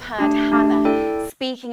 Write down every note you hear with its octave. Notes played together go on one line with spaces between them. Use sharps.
A3 D4 G4
A3 D4 G4
E4 A4 D5 G5